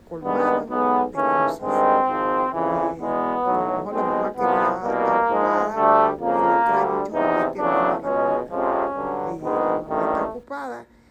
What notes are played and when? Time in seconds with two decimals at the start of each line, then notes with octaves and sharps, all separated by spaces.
0.23 G2 D#3 G#3 B3
0.69 B1 B2 G#3 B3
1.15 D#2 C#3 E3 A3 C#4
1.61 G#1 G2 D#3 G#3 C4
2.07 G#1 G#2 F3
2.53 F2 C#3 E3
2.99 E2 B2 G#3 B3
3.45 B1 A2 F#3
3.91 B1 B2 G#3 C4
4.37 C2 C3 F3 B3
4.82 C2 B2 G3 A#3
5.28 G#2 F3 G#3
5.75 D2 D3 G3 A3
6.20 F2 C#3 F3 A#3
6.66 D2 D3 G3
7.12 E2 C3 E3 D#4
7.58 E2 C#3 F#3 A3 D4
8.04 C#2 B2 G#3 C#4
8.50 F2 C3 F3 G#3 C#4
8.96 G2 D3 F#3
9.41 A#1 G#2 D#3 G#3 B3
9.88 A1 G2 D#3 G3 A3